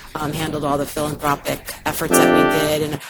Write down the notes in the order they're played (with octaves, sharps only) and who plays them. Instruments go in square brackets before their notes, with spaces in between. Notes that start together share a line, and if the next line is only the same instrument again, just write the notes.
[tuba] F2 [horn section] A3 D4 G4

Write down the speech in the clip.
um, handled all the philanthropic efforts that we did, and